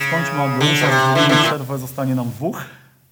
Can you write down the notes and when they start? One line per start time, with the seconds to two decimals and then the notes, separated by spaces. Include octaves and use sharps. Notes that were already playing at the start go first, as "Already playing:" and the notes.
Already playing: C#3
0.61 D3
0.81 B2
0.89 C3
1.15 D3 E3
1.29 D3 E3
1.44 A#2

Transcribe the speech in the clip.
skończmy Ageusza, zrobimy przerwę, zostanie nam dwóch.